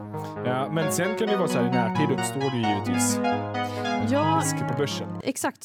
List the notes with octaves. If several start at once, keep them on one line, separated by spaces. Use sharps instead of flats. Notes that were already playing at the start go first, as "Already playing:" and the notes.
Already playing: G#2
D#3
G#2
G#2
F#3 C#5 F5
F#3 C#5 F5
B3 D#5 F#5
F#3 G#5 B5
F#3 F#5 A#5
A#2 G#5 B5
A#2 F#5 A#5
A#2 G#5 B5
G#2 F#5 A#5
B3
F5 G#5
G#3
F5 G#5
G#2
B3 D#5 F#5
G#3
F5 G#5
G#2
G#5 B5
D#3
C#4
G#2
F3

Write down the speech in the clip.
Ja, men sen kan det ju vara så här i närtid uppstår det ju givetvis Ja, risker på börsen. exakt.